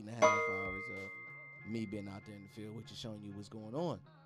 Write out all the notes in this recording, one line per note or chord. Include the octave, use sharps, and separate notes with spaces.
A#4 D#5 B5 C#6 D#6 C7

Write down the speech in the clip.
and a half hours of me being out there in the field, which is showing you what's going on.